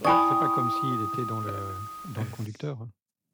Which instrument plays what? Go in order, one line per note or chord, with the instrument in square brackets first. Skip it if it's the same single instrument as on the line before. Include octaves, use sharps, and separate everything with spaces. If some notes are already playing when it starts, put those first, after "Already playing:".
[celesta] E4 G5 C#6 [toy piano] D5 G#5 B5 [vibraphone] D#6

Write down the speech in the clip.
pas, c'est pas comme s'il était dans le, dans le conducteur.